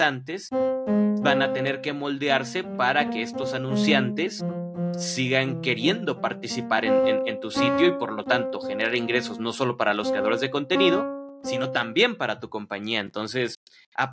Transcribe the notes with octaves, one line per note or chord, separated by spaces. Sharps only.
C4
G#3
C4
A#3
G3
A#3
C4
G#3
F3
F3
E3
F3
G3
A#3
C4
C#4
C4
C4
A#3
C4
C#4
C4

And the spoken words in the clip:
antes van a tener que moldearse para que estos anunciantes sigan queriendo participar en, tu sitio y por lo tanto generar ingresos no solo para los creadores de contenido, sino también para tu compañía. Entonces, a